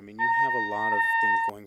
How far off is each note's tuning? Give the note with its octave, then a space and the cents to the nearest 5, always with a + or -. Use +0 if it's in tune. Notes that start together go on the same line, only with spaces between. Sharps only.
A#5 -15
A#5 -35